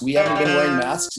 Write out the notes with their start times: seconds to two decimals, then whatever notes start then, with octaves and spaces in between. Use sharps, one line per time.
0.16 G3
0.26 A2
0.35 G3
0.45 F3